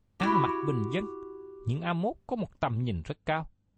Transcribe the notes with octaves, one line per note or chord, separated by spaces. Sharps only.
E4 F#4 G4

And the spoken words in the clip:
ăn mặc bình dân, nhưng A1 có một tầm nhìn rất cao,